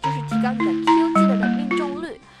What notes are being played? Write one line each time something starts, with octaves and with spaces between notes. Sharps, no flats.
D3 A#5
A3
E4
E4 A#5
G3
A#3
F4